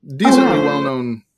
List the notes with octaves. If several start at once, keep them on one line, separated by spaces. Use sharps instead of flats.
F3 A3 C#4 C5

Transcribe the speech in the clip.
decently wow. well known,